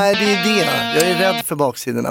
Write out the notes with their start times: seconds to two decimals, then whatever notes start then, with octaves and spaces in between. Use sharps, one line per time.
0.14 A3
0.26 C4
0.33 A#3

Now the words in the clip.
Nej, det är det. Jag är rädd för baksidorna.